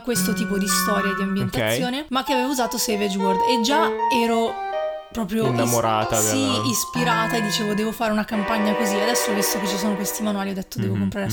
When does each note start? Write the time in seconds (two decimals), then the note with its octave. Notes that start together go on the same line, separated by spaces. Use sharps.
0.13 F#3 F#6 D7
0.68 C#6 D6 F#6 A6
0.95 C#6 E6 A6
2.27 A5
2.59 B4
2.91 F5
3.19 A#4
3.70 A3
3.99 A#5
4.22 F5
4.48 G4
4.72 D#5
5.45 F4 F#4
6.02 F4 G4 C5
6.49 C6 D6
6.95 E3 D4 G4 B5 A6 D#7
7.11 C#5 G#6 C7
7.31 F3
8.29 D#4 F#4 G4 A#4 B4 D5